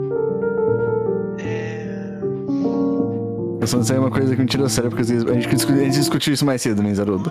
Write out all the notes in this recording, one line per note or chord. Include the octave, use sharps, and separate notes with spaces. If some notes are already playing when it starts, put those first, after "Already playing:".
Already playing: C#3 G4
A#4
A4
G3
A#4
A4
A#2 A#4
A#4
A4
G3 G4
A#2 A4
G3
C#3 G4
C#4
G3 A#3
C#4
A2 A#3
F3
A2
A2
A2
F3
A#2 D4
F4
E4
F3 F4
F4
E4